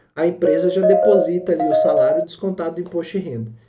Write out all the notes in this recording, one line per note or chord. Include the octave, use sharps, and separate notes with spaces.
C#5
D#5
F5
C5
C#5
F5
D#5
C#5
D#5